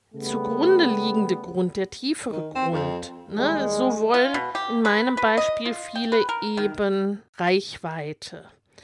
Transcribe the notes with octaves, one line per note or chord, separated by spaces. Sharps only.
C#3 G3 A3 B3
D#3
C4
F2
D#2 G3 G#3
F4
B2
G4
B4
B4
D#5
F4
G5
B4
A#4
D#3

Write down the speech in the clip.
zugrunde liegende Grund, der tiefere Grund. Ne? So wollen in meinem Beispiel viele eben Reichweite.